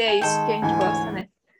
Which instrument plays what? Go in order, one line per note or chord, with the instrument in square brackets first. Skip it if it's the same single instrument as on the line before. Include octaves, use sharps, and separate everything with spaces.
[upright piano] G#5
[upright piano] D#3 G#3 [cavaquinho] A4 G5
[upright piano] D2 G#2 E3 [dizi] G#5
[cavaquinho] C#5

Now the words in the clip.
é isso que a gente gosta, né?